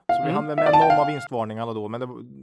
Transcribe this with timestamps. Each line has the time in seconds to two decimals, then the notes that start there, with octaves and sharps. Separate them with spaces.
0.09 F5
0.58 E5
0.66 D5
0.73 A5
0.81 G5
0.90 F5